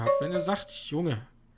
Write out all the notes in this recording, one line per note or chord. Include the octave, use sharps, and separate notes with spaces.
C#5 D5 C#6
D5